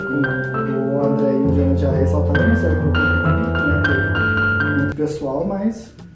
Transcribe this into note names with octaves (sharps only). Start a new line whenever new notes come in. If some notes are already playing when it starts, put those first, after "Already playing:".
Already playing: G3 F6
C3
G6
A3 E6
A3
F2
F2
E2 G6
E2
F6
E3 E6
F6
G2
G6
A3 F6
F6
D3 G6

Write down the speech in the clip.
Como o André e o Jean já ressaltaram, não serve para o culto público, né? Que é muito pessoal, mas